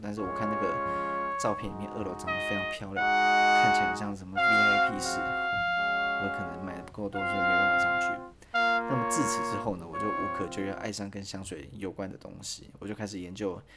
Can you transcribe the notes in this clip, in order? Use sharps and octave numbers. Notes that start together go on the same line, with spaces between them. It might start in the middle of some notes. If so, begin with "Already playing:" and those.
G#3 C#4 F4 C#5
G#3 D#4 F#4
D#5
G#3 D#4 F#4 F#5
C4 F#4 F5
F5
G#3 C#4 F#4
C4 F4 F5
A#3 F4 F5
C#5
C4 F4 C#5